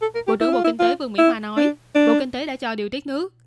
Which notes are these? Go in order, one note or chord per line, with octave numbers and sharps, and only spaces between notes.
A4
A#4
G4
E4
F4
E4
F4
E4
D4
D4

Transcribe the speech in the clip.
Bộ trưởng Bộ Kinh tế Vương Mỹ Hoa nói, Bộ Kinh tế đã cho điều tiết nước.